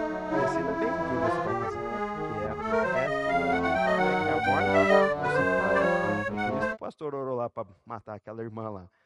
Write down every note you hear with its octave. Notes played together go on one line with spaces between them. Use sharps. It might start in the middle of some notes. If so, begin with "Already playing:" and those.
Already playing: A3 D#4
F#3
C#3 E4
F2
F2
E3
F3 F4
A#2 G4
A4
A#2 G#4
G#3
D#3
D#2
G#4
A3 A4
A#4
F#3 C5
E5
C#3 D#5
F2 F5
A3 F#5
F#5
F#3 G5
D#5
D#3 F#5
G2
G2 G5
F#5
G3
E5
D3 D#5
D5
F#2
B4
F#2 C5
G3
D5
F3 C#5
G#2
G#2
F#5
A3
C5